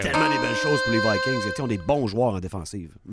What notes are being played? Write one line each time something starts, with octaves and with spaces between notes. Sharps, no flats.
D4 D#4 C5